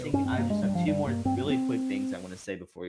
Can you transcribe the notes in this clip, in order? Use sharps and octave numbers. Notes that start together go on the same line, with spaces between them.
G2 C#4
C4
G2
A#3
G2 G#3
G3
G2
F3
G2 G3
G2 A#3
G2 C4
C4
G2
C4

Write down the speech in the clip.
thing I just have two more really quick things I want to say before we